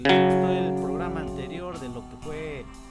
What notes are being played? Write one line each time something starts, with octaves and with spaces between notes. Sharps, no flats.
C#3 F#3